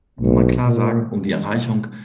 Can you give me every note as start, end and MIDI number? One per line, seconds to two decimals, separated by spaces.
0.21 0.56 35
0.66 1.02 46